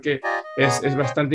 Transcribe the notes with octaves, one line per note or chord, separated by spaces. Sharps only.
F4 G4 D5 D#5 G#5 A#5
D#5
B3 G#4 C#5 D#5 A#5 D#6
F#4
C5 C#5 D#5 G5 G#5 C6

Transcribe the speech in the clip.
que es, es bastante